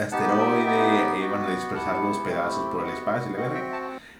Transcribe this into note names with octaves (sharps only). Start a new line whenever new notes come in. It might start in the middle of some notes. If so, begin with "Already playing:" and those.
B3 D#4 G4 F#5 A5
E5 G5
B3 D#4 G4
B3 F#4
B3 E4 G4 F#5 A5
A3 C4 E4 G4
E5
B3 F#4 D#5 F#5
C4 F#4 D#5 F#5
E5 G5
F#5 A5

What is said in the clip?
asteroide, e iban a dispersar los pedazos por el espacio y la verga,